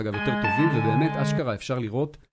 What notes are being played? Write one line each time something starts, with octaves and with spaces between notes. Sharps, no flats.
G#3 G#5
A5
D3
G#5
G#3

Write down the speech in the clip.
אגב יותר טובים, ובאמת אשכרה אפשר לראות